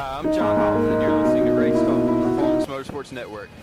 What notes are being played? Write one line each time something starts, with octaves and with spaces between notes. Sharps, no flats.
D#4
G#2
G#2
A#3
D#4
D#4
B2
B2
A#3
E4
B2
E4
F#4
D#4